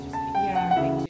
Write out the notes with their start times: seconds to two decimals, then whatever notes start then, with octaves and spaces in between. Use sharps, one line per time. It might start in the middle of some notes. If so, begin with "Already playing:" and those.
Already playing: E1 D2 C#3
0.13 A5
0.35 G5
0.56 F#5
0.71 F#5
0.76 D2 C#3 E3 E5